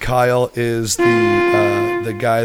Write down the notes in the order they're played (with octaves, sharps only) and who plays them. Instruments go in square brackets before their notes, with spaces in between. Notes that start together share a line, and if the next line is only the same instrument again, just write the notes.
[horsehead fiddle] F4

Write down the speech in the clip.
Kyle is the uh, the guy